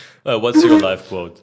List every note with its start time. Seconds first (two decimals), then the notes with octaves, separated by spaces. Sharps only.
0.54 D#4
0.62 F4
0.69 D#4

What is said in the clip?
uh, what's your life quote?